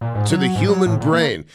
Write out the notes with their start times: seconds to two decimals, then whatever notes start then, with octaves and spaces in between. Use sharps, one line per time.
0.01 A#2
0.15 G#2
0.30 F#3
0.56 G#2
0.68 F#3
0.86 A2
1.00 A#2
1.12 A#3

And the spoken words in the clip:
to the human brain.